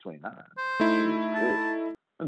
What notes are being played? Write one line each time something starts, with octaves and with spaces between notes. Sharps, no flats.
C5
A3 D#4 E4
A5